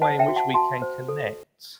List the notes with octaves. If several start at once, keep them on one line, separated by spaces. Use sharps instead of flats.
C5 F#5 A5
E5 G5
F#4
F#5 A5
F#4 A5 C6
C5
A4